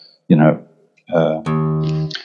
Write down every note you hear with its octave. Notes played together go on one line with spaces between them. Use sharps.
D#2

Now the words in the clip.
you know uh,